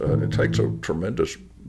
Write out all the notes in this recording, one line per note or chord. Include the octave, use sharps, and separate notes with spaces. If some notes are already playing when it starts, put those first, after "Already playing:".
D3
A2 D#3
A2
E3
A2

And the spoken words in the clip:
Uh, it takes a tremendous